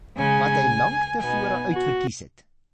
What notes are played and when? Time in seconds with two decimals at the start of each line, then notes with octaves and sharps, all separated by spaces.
0.18 C#3 G#3 C#4 G#5
1.20 B2 B3 D#4 G#5
1.71 F#4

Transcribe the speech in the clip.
wat hy lank tevore uitverkies het,